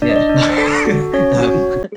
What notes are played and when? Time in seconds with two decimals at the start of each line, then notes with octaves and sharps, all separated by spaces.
0.02 D4 D5
0.09 D#5
0.16 D5
0.30 D4
0.57 A4 D5
0.85 F#4
1.13 C#4 C#5
1.42 F#4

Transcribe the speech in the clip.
Yeah, um,